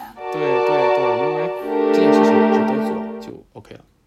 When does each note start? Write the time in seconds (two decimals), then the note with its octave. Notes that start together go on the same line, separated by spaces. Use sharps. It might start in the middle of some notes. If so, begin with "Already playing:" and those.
0.19 F#4 A#4 D5 A5
1.60 A3 D4 G4 A#4